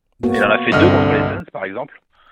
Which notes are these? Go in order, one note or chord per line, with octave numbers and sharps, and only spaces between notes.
A#3 B3 F#4
C2 G2 D3 C4 D#5 F6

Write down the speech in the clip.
il en a fait deux contre les Suns, par exemple,